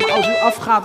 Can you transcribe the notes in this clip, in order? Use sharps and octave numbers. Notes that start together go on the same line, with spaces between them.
A4
D5
G5
E5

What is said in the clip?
maar als u afgaat